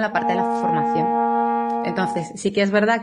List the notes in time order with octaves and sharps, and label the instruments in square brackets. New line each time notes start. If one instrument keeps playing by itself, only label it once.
[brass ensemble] A#3 G#5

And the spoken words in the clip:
la parte de la formación. Entonces, sí que es verdad